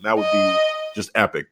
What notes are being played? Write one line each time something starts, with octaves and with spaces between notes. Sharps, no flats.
D#5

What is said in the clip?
That would be just epic.